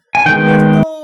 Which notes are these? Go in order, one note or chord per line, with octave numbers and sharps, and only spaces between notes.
G#5
D#3 G#3 B3 G5